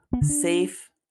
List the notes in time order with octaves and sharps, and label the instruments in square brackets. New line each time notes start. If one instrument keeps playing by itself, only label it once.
[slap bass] B3
D3
D4